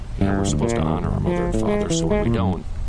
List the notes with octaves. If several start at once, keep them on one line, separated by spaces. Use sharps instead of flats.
G2
D2
A#2
D#2
G1
F3
A2
G#3
E3
G#3
A#2
F#2